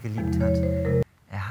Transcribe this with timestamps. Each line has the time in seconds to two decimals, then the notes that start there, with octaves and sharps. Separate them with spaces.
0.17 E2 C3 F3 G#3
0.41 C#5
0.63 C5
0.85 C3 F3 G#3 A#4